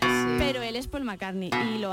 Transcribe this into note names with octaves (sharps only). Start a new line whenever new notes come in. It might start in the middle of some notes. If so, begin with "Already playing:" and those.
B2
B2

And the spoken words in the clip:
qué sé. Pero él es Paul McCartney y lo